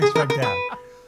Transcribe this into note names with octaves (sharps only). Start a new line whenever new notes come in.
G#4
A#4
A#4
B4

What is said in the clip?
expect that.